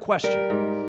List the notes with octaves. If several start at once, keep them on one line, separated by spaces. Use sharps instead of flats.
G3 A#4
G#2